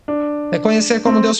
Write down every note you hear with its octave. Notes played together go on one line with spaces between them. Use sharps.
D4
C4